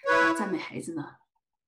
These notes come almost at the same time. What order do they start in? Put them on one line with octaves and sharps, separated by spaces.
C#5 B4 E4